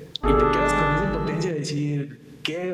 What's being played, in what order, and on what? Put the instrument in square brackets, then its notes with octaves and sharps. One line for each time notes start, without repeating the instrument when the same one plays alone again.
[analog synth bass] G#1 [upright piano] B2 G3 [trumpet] D4 [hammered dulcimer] G#4 A4